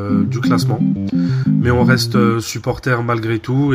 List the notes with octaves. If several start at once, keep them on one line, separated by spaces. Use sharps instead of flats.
F3 G#3 C4
C3
F3 C4
C3
D#3 G3 C4
G2
F3 C4
C3
D#3 G#3 C4
F2
C3 F3 A#3
A#2
G#3 D4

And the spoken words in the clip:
du classement mais on reste euh, supporter malgré tout.